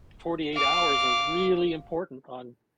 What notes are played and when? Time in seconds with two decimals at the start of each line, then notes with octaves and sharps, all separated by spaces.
0.54 F5 D6